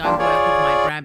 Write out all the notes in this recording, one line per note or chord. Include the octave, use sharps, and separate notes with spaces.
F3 G3 A#3 D4
F4 G#4 C#5 D5